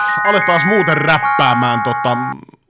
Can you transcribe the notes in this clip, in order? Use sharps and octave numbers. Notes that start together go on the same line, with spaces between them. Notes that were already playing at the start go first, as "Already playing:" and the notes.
Already playing: G#5 C6 D#6 F#6
A#6
G#6 C7
A#6 C#7
A#6 C#7
G#5 C#6 F6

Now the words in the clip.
Aletaan muuten räppäämään, tota,